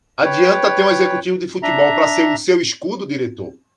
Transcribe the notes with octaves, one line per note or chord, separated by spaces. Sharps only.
B4 C#5 G5
D4 E5 A#5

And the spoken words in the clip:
adianta ter um executivo de futebol para ser o seu escudo diretor,